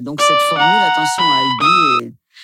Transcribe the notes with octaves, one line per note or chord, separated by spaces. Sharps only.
D5
F#5 A#5
B5
D#6 E6